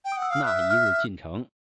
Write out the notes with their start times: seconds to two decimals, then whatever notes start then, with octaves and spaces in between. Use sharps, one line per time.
0.05 G5
0.12 D#6
0.17 F#5
0.22 E6
0.30 F5 F6
0.43 E5 F5 F#6
0.71 F6